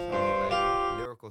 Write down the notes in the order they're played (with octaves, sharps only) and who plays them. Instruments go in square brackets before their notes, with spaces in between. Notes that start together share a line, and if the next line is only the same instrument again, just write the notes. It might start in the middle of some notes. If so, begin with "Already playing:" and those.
Already playing: [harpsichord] F3
[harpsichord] G2 [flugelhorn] C5
[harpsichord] F4 [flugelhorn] G4